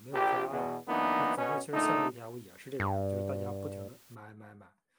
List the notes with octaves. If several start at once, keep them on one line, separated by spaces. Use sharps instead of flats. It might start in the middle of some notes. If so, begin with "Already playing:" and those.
A#1 G4
E2 B2
F#2 E3 A#3 B3 D4 D#4
B2 C#4
A#2 D3 A3 D#4
G2